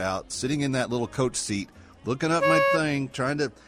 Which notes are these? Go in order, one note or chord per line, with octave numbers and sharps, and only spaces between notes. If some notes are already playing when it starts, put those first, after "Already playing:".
C#5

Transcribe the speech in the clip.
out, sitting in that little coach seat, looking up my thing, trying to.